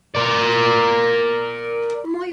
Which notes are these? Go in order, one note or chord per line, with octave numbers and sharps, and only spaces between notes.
A#4 D5